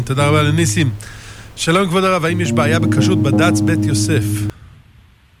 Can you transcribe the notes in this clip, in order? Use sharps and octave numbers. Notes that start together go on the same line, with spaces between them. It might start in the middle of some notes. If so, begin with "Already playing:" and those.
Already playing: A#2
G#2
G#2
A#2
G#2
G#2
G#2
G#2